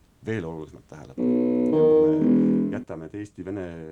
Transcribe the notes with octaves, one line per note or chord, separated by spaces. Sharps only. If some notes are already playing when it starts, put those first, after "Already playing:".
B1
D#3
E1